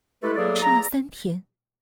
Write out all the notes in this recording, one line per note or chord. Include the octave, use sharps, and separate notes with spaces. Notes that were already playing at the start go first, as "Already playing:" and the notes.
G#3 A3 E4 G4 A4 B4
F#3 A#3 G#4 A4 D5
A#5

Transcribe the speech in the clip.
吃了三天，